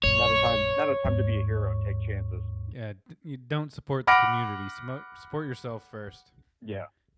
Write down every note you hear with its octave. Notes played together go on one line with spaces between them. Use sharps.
A#1 F#2 C#5
D#2 G#2
F#5 B5 D6 F6 A#6 D7